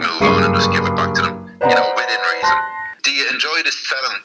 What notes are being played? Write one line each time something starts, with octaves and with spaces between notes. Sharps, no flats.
F#1 G2 G#4 C#6 C7 D#7
B4 C5 D5 D#5 F#5 A#5
A5 C6 F#6 A#6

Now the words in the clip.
move on and just give it back to them. Yeah. You know, within reason. Do you enjoy the selling?